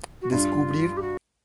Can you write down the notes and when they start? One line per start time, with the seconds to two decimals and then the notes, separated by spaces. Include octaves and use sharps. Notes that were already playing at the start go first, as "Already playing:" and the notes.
0.22 F#4
0.31 G2 F4
0.97 G4
1.01 F#4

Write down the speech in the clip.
descubrir